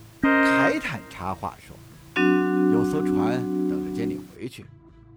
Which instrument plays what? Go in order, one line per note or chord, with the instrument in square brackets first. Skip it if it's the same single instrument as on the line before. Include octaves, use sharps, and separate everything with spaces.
[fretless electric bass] C#4 [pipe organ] A#4 C5 D#5
[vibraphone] F#3 C4 D4 F#4